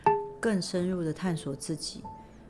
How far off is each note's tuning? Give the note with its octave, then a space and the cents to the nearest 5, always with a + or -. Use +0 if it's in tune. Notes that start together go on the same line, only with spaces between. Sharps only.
G#4 -20 A5 +0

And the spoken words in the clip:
更深入的探索自己，